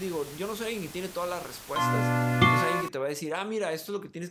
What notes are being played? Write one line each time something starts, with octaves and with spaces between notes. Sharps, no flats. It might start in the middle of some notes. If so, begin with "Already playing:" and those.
B2 D4 F4 C6
F#4 D6 C7 G7